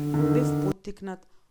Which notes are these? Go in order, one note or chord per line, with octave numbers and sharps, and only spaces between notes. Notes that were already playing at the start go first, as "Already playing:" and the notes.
Already playing: D3
D3
D#3